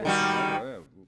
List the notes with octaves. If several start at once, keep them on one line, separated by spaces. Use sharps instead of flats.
D#3 G3 F#4